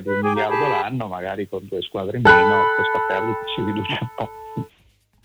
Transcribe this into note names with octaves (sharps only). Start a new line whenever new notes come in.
B4
G#4 G5 G#5 D6
G4 F5 A#5
G4 G#4 A5 B5
A4 G5 B5 F#6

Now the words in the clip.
di un miliardo l'anno, magari con due squadre in meno questa perdita si riduce un po'.